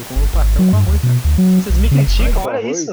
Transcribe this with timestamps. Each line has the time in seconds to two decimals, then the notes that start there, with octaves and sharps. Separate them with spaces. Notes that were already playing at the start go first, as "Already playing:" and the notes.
0.16 G1
0.33 G#1
0.59 F#3
0.73 G2
0.88 D2
1.03 B2
1.24 D2
1.38 F#3
1.70 B1
1.91 C#3
2.07 F#1
2.28 D1